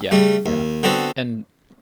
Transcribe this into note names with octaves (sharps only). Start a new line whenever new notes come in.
C#3 G3 A3
D#2
D3 B3 C4 F#4 A4